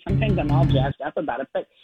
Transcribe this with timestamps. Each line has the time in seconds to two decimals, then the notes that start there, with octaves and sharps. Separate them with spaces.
0.09 C#3
0.29 D#3
0.49 C#3
0.63 D#3
0.69 C#3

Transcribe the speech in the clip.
Sometimes I'm all jazzed up about it, but